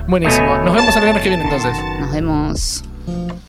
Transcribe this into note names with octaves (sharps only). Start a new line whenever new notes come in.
B2 A3 C#5 D#5 G#5
A5 A6
D#3 F#4 C6